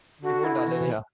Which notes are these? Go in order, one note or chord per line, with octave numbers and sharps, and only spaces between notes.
D3 F#4
E4
E3 F#4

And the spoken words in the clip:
Die wohnen da alle nicht. Ja.